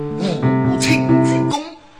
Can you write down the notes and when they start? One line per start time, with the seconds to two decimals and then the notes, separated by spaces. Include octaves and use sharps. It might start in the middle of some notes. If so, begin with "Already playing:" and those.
Already playing: D3 A4
0.10 A3
0.43 C3 G3
0.64 C3
0.76 C4
0.87 C3
1.09 C3 E4